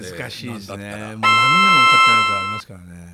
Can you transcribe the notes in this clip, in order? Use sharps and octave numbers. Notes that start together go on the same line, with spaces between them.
C6 E6